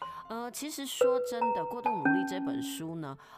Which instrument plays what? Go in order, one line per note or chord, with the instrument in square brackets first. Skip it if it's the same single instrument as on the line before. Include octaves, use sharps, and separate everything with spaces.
[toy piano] C6
B4
A#5
A5
C#4